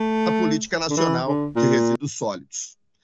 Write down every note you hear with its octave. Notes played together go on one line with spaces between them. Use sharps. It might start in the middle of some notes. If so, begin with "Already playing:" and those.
Already playing: A3
D3
E3
D3
A#2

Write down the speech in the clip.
a Política Nacional de Resíduos Sólidos.